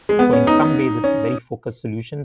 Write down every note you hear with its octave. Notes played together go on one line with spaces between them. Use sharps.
G#3
B3
C#4
D#4
C#4